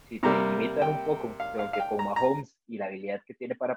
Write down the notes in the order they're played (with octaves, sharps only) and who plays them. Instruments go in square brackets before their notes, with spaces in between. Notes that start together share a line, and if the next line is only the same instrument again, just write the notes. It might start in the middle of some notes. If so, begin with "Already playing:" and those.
[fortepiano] C3 G3 A#3 A#5
G5
F5
F5
F5
G5
A#5
A#5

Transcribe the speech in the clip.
Si te limitan un poco, que aunque con Mahomes y la habilidad que tiene para